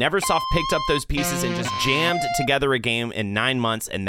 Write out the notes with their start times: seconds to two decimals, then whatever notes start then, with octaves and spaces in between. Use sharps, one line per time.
0.24 C6
1.18 F3
1.65 B2 C6
2.09 F5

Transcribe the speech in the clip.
Neversoft picked up those pieces and just jammed together a game in nine months, and